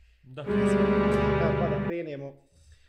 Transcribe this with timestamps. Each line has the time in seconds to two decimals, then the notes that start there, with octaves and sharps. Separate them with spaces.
0.46 D2 B2 G3 G#3